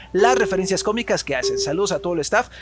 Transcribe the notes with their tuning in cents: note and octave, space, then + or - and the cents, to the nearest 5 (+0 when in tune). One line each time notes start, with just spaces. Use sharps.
G4 -20
G4 +15